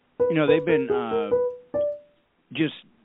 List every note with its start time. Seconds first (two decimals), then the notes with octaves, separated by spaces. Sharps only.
0.20 B4
0.48 B4
0.69 A#4
0.90 G#4
1.11 A#4
1.31 B4
1.74 D5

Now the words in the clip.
you know, they've been uh, just